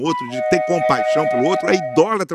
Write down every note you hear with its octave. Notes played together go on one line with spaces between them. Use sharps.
B5
D#5 F#5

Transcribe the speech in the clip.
outro, de ter compaixão pelo outro, é idólatra,